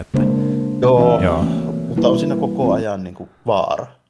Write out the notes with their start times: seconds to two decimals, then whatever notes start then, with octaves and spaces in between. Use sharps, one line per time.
0.14 C#3 G#3 A#3 D4 C5
0.97 E3 B3 C4 F#4 D5 E5
1.40 E3 A3 A#3 C#4
1.96 G3 A#3 E4 B4
2.62 E3 C4 F4